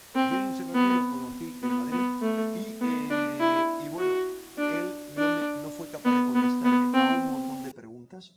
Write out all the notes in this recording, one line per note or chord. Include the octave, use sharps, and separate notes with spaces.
C4
B3
B3
B3
A3
B3
D4
E4
F#4
D4
D4
B3
B3
B3
C4